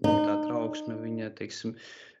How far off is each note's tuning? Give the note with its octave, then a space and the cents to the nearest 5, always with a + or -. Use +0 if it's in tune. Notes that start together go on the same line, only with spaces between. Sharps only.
D#4 -35